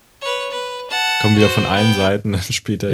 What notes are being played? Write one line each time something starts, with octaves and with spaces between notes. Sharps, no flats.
B4 C#5
B4
F#5 A5
F#4 C5
B3 G5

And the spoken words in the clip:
kommen wieder von allen Seiten dann später.